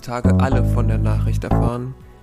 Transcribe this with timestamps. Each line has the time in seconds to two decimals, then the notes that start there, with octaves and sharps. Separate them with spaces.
0.25 F#2
0.52 G#1
1.51 A1